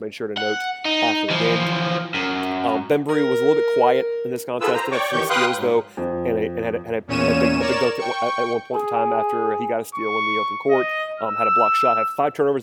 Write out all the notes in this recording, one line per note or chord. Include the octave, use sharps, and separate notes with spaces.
F#5
D#4
E3 F3
F#2
A#4
D#3 F4 G#4 A4 B4 E6
C5 A#5
C#5 D5 G5 C#6 D6
D#3 E3 G4 C#6 G6
B4 F5 G5 C6 D#6 F#6
G#2 F#3
F2
E2 A#2 C#4 C#5 D#7 E7
A#4 C#5 D5 E7
G5 C#6
G#4
C#6
D#5
E6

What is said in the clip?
made sure to note after the game. Uh, Bembry was a little bit quiet in this contest. Did have three steals though, and, a, and had, a, had a, a, big a big dunk at, at, one point in time after he got a steal in the open court. Um, had a block shot. Had five turnovers.